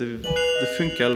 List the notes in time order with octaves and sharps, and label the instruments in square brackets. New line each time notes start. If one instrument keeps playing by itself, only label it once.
[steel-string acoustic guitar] B4 D5 G#5 [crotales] F#7
[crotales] F#6 C7 F7
[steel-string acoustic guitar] D#5